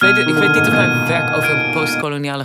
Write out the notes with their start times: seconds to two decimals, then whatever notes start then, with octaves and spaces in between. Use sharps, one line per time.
0.01 B2 F6 G#6 D#7
0.26 D#3
0.36 D3
0.56 G#2
0.64 A#2
0.72 B2 F6 G#6 D#7
1.43 F6 G#6 D7